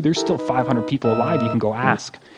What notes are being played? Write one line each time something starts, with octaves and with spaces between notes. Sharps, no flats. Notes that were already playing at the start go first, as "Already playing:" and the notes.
E4 G4 A4 A#4
D#4 B4
A2 A#4 D#5 E5 E6
G#2 D#3 F3 G#3